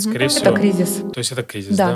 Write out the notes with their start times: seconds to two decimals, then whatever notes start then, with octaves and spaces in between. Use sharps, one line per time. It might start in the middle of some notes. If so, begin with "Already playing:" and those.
0.21 D4
0.31 C4
0.41 G#3
0.51 G3
0.60 F3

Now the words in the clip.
скорее всего... Это кризис. То есть, это кризис, Да, да?